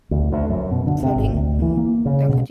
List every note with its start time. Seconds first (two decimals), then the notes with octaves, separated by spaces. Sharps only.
0.11 D2
0.32 D2
0.50 F#2
0.71 B2
0.87 D3
1.03 C3
1.16 G#1
1.33 D2
1.62 E3
1.77 A#3
2.06 C#3
2.29 B2